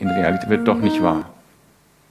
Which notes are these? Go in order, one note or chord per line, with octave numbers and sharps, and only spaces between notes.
F5
A#3
D#4